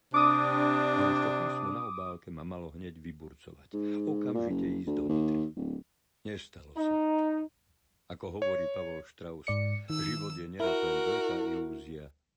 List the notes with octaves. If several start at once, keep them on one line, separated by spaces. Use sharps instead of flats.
C3 D4 D6 D#6
G#2
A#2
F#1
D2
D#2
D1
D#4
C#5
G#2 D5 C#7
D#3 E6
E4 F#4 A#4